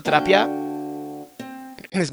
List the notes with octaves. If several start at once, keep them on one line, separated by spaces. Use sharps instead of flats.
D2 D3 D4 F#4 F5 G5
C4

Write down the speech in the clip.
a terapia, es